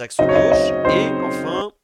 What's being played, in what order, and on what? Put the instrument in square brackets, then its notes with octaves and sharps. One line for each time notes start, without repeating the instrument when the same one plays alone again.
[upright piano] C#3 F#3 C4 D#4 [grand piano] D#5
[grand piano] C#5
D#5
D#5
[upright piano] C#3 F#3 C4 D#4 [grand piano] C5